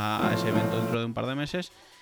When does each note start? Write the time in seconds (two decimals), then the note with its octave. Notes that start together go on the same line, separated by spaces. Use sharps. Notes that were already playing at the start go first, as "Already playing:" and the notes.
0.19 B1 A2 F3
0.52 B1 A2 F3